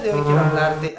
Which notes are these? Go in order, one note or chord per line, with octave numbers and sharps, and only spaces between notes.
D3
D3
D#3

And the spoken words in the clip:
de hoy quiero hablarte